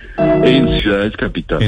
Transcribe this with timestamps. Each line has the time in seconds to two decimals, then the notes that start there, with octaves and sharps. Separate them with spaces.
0.18 D#3 F#3 A#3 E5